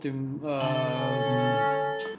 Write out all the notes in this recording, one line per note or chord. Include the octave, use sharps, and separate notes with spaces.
D3 A4 A5
C#4